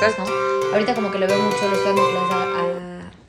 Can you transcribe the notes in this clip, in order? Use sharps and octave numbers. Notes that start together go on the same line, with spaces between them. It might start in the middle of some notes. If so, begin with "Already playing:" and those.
Already playing: C5
G3
D3
G3
D3 B4
B4
G3
B4
D3 C5
G3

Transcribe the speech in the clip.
Exacto. ¿no? Ahorita como que lo veo mucho, le estoy dando clases a, a,